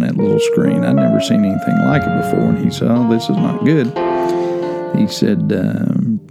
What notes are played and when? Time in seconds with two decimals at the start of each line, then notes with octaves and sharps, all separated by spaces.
0.19 A#4
0.66 C#4
0.98 E5
1.48 F5
1.92 F#2 A2 C#3
2.96 A#3
3.37 G#3
3.96 F3 A3 C4 G4
4.62 D4